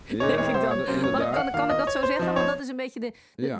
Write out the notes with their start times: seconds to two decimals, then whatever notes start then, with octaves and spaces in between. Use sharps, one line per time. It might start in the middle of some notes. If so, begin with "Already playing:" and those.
0.20 A#2 G#3 D#4 C#5
0.38 C#5
0.54 C5
0.71 C#5
0.87 C#3 F#3 A#3 C#4 C5
1.04 C#5
1.20 D#5
1.33 F5
1.36 F#5
1.54 D#3 A#3 F4 F5
1.70 D#5
1.87 C#5
2.03 C5
2.19 F3 C4 D#4
2.36 C#5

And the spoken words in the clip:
denk Ja, ik dan. de- inderdaad. Kan, kan ik dat zo zeggen? Want dat is een beetje de, de, Ja.